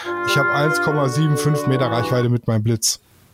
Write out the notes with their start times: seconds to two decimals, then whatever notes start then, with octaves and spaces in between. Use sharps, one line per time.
0.05 G2 F4
0.27 G3
0.47 G2
0.69 G2
0.90 D3 F#4
1.11 D3
1.33 D3
1.54 D3
1.75 E3
1.95 G2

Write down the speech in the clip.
ich habe 1,75 Meter Reichweite mit meinem Blitz.